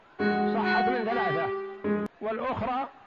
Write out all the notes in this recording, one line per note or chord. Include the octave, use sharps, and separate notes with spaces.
G#3 F#4
F#4
G4
G#3